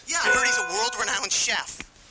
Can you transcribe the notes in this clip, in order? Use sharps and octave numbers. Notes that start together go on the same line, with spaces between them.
B4 C5 F#5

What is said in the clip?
Yeah, I heard he's a world-renowned chef.